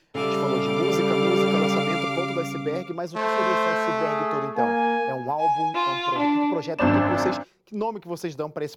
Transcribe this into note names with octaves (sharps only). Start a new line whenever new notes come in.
C#3 G3 G#4 A4 E5 F5 D6
A3 C5
G#4
A#3 G#5
G#5
F4
D4
G#1 F#2 D4 C5 D5 E7